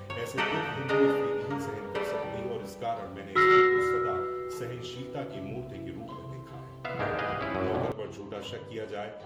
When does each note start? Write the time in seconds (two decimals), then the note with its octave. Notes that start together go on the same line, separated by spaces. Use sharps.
0.10 C#5
0.37 D#4 G4 A4 D#5 E5 F#5
0.88 C#3 G#3 D4 D#5 A#5
1.50 A#3
1.95 G3 A3
3.35 F#4 E6 F6 A#6 C7
6.85 B3 E5 F5
6.99 G#2 G#3 A#3 D4 G4
7.19 B4 D#5 F5 G#5
7.41 C#4 E4
7.55 F#2
7.74 B1 F2 D3